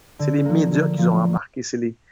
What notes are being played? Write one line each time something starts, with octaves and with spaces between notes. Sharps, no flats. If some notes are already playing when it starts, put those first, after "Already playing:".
D3
F3 A#3
D3
F3 A#3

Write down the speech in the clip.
c'est les médias qui ont embarqué, c'est les